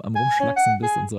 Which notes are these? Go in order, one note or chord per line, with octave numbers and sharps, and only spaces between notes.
G#5
C#4
F#5
G#4